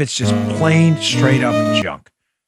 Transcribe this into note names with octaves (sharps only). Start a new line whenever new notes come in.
G#2 A#3
E4
B2 D4 A#4
A2 D#5